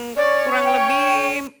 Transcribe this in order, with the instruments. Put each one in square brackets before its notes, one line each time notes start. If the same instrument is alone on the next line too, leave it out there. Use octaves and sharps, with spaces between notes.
[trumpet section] C#4 C#5 [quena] D5
[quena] G5